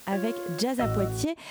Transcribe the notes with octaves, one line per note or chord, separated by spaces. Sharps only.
F4 C#5
A1 F#4 D#5 E6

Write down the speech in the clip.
avec Jazz à Poitiers.